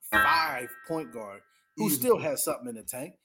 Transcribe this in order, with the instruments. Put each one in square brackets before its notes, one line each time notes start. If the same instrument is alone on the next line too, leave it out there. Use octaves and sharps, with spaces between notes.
[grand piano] E6 G6 G#6 A#6 D7